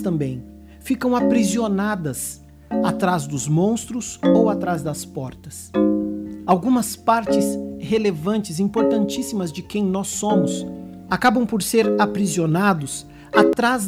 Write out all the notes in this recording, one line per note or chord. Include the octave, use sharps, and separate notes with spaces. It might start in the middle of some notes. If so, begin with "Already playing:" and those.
Already playing: G#3 D#4
G#3 C#4 F#4 C#5
A3 C#4 F#4 C#5
F#3 C#4 E4 C5
G#3 D#4 F#4 C5
G#3 C#4 G#4 C#5
C#4 G#4 C#5
F#3 C4 D#4 A4 C#5
G#3 D#4 G#4 C5
C4 E4 G#4 C#5